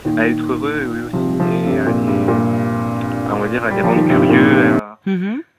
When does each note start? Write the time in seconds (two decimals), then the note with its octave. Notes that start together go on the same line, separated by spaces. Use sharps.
0.05 A#2 D#3
1.13 C3 F3
1.40 C3 F3
1.66 G2 C3
1.87 A#2
2.08 G2
2.28 A#2
3.70 G3
3.84 F3
3.96 D#3
4.10 G2 C3
4.30 A#2 D#3
4.50 G2 C3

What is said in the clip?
à être heureux eux aussi et à les à, on va dire à les rendre curieux à, mm-hmm.